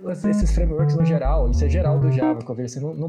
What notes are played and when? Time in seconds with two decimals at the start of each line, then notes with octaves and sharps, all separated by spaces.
0.24 G#3
0.41 G#1
0.79 D3
1.00 E3
1.25 G1
1.54 D#2
1.86 C#3
2.01 C3
2.22 D#4